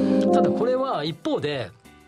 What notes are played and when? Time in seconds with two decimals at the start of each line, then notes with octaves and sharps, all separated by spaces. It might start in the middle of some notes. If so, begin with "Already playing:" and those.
Already playing: G#2 G3 C4
0.24 F4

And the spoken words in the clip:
ただこれは一方で